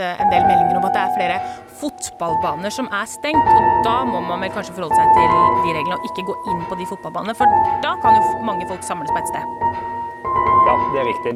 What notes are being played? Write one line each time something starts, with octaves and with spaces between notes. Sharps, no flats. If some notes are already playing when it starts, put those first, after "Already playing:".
G#5
G5
F#5
G5
A5
A#5
A5
A5
A#5
B5
A5
A5
B5
C6
B5
A#5
G#5
A5
A5
A#5
A#5
C6
B5
C6
B5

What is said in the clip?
eh, en del meldinger om at det er flere fotballbaner som er stengt, og da må man vel kanskje forholde seg til de reglene og ikke gå inn på de fotballbanene, for da kan jo mange folk samles på et sted. Ja, det er riktig.